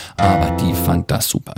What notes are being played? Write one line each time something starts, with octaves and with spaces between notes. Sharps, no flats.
F2 E3